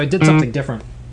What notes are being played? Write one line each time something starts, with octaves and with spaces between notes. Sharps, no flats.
D#3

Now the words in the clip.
I did something different.